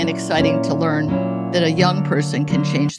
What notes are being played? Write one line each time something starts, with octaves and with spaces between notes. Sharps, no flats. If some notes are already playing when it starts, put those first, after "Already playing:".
Already playing: A#2 F#3 A#3 C#4 E4
A#2 F#3 A#3 C#4 E4
A#2 F#3 A#3 C#4 E4
D3 F#3 A#3
D3 F#3 A#3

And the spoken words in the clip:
and exciting to learn that a young person can change